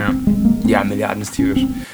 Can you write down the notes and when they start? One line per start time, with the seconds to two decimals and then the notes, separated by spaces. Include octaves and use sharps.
0.08 C4
0.27 G#3
0.45 A#3
0.65 C4
1.39 C#4
1.56 C4